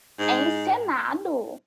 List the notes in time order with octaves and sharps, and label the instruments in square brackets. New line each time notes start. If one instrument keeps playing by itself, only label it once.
[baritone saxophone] G#2